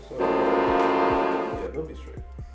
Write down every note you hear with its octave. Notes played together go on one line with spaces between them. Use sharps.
F#2 A2 F3 G#3 A#3